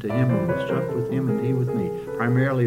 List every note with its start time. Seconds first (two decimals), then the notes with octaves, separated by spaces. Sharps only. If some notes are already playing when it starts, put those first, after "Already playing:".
0.09 A2 D5 E5
0.29 E3 G3 C5 D5
0.49 C3 B4 C#5
0.69 E3 G3 A#4 C5
0.89 C3 A4
1.09 E3 G3
1.28 C3 G#4 A#4
1.49 F3
1.67 C3 G#4 A#4
1.88 F3
2.07 C#3 A4 B4
2.27 F#3 G#4 A#4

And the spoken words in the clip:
to him and will sup with him and he with me. Primarily,